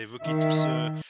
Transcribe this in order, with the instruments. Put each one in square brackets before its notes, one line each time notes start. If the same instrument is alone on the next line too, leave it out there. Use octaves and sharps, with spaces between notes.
[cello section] D#3 E5